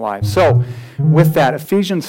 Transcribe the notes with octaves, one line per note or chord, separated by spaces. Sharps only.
G#2
B2
C#3
D#3